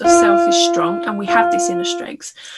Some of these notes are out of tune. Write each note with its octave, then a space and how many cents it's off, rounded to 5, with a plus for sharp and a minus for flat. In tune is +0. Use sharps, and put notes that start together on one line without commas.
F4 -35
F4 -10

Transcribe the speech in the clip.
of self is strong and we have this inner strength,